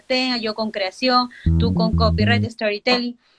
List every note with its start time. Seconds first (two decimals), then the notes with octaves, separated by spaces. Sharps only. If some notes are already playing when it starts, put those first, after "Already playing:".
1.46 E2
1.63 F#2
1.75 F3
1.93 E2
2.20 G#2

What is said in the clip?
tenga, yo con creación, tú con copyright, storytelling.